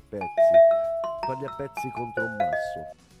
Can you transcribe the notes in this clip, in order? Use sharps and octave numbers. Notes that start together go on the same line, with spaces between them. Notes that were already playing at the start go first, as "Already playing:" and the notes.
G#5
E5
E5
E6
C6
A#5
E6
G#5
G#5
C5
F5
D#5